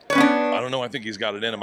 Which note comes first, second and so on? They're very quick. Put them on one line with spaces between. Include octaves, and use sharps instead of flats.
C#5 B4 C#4 B3 D4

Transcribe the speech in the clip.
I don't know. I think he's got it in him.